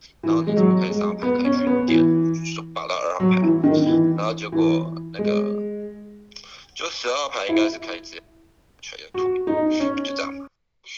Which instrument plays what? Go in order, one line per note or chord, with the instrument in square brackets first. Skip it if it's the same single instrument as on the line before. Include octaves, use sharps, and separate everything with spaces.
[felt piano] E3
G#3
F#3
G#3
B3
C#4
B3
E3
F#3
E3
D#3
E3
E3
G#3
E4
F#4
D#4
C#4